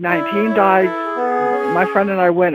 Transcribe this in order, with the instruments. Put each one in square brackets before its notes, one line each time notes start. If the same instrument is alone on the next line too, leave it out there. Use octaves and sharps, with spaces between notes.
[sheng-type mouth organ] E4 [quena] D5
[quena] C#5
[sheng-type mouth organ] E4
[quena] B4
[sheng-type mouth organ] E4 [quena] A4
[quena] G#4
[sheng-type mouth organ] B3
[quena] A4
G#4
[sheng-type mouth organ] C#4